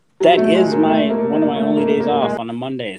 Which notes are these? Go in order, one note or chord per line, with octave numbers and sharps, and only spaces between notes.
F#3
A3
G#3
A#3
A3
A#3
A#3
A3
A#3
A#3
G#3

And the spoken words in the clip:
that is my one of my only days off on a Monday.